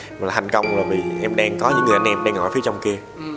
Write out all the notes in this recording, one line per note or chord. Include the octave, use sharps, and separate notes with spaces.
F3 G#4 D7
D3 A5 C#6 F#6
F4 D#6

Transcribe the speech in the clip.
mà là thành công là vì em đang có những người anh em đang ngồi phía trong kia.